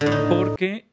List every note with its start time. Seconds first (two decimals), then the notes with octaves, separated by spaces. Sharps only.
0.01 D3
0.06 A2
0.12 D#4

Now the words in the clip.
porque